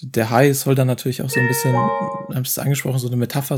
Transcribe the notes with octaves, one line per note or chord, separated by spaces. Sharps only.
A#4 A6 A#6 E7
C#5 G#5 C6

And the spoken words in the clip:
Der Hai soll dann natürlich auch so ein bisschen, haben es angesprochen, so eine Metapher